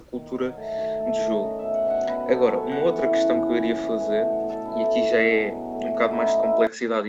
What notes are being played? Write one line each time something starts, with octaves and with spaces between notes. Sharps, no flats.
D#3
F#3
A3
D#3 F#4
A3 A4
D#3 C#5
C#4 D#5
B2 E5
F#5
B2 F#5
B2 B4
F#3 A4
C#4 C#5
B3 F#5
E3
C#3
B3
C#3
E3
A3 G#5
F#5
B2
C#5
B2
A4
C#4 E4
A3
F#4
B2
B2 G#4
F#3
A3
F#3 F#4
D#4
E4
C#4
D#4
B2 E4